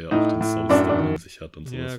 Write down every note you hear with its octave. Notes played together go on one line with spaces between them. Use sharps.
A2 D#4
A2
F#2 D4
D4
D#3